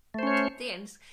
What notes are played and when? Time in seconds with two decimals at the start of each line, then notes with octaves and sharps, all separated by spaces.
0.14 A3
0.19 C5
0.23 C#4
0.27 C#5